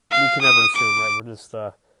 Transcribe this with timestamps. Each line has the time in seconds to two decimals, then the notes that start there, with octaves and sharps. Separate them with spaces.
0.11 F5
0.42 D#6
0.76 D6